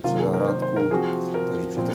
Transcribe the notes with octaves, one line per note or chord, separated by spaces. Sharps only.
C3 D#3 F#3 A#3 F4
G#4
A#4
C5
C5
A#4
F3 C4 F#4 G#4
A#4
A#2 F3 C4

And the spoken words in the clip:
přes zahrádku, tak když přijete